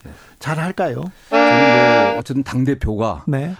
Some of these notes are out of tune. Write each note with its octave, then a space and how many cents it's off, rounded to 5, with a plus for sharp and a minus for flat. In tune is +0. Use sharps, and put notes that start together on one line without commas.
A#3 -5 D4 +0 G#5 +0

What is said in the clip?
네. 잘 할까요? 저는 뭐 어쨌든 당 대표가 네.